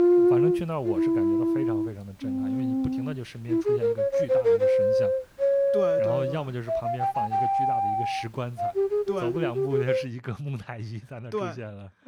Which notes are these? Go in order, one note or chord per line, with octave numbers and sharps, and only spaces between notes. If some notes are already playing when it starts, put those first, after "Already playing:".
Already playing: F4
F4
E4
C#4
C4
E4
G#4
A#4
C#5
C#5
C5
A#4
C5
C#5
E5
F5
G5
G#5
G5
F5
G4
G#4
G4
F4
G4
F4
G4
G#4
C5